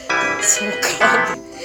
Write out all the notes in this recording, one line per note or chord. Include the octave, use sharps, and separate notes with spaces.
C2 E3 G3 E4 G#5
G#4 D#5
B4
C3 F3 F#3 B3 E4 A4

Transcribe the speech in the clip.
そうかって。